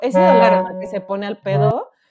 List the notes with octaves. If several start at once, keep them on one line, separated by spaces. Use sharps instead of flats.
F#3
C#3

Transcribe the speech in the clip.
He sido la Claro. mamá que se pone al pedo